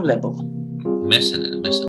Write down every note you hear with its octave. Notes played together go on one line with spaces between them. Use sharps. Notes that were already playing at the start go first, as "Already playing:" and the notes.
C3 E3 A#3
G3 C4 F4 G#4
G#3 C4 G4 C#5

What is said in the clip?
βλέπω. Μέσα, ναι, μέσα,